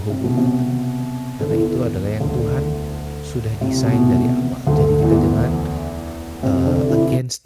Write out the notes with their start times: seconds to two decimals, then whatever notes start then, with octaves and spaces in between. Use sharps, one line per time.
0.10 C3
0.24 B2
0.37 C3
1.40 D3
1.50 E2 E3
2.20 D2 D3
3.61 C3
3.84 B2
4.08 B2
4.67 D2 D3
5.03 E2 E3
6.43 C3 C4
6.66 D3 D4
6.90 E3 E4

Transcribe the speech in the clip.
hubungan, teman-teman. Karena itu adalah yang Tuhan sudah desain dari awal. Jadi kita jangan uh, against